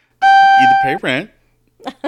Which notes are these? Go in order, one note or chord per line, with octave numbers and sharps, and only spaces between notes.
G5